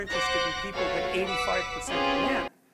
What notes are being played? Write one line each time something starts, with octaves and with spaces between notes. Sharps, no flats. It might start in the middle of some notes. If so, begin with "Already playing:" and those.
C5 F#5 D6 F#6 A#6
A3 F#4 B4 C#5 F5
B4 F#5 D6 E6 B6
C4 C#4 F4 G4 G#4 B4